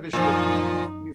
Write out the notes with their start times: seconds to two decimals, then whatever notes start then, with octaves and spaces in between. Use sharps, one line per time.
0.13 F#2 A#2 F3 D#4